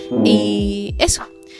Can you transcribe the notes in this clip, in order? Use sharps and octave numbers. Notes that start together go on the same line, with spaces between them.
B2
A2
G#2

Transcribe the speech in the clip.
Y eso.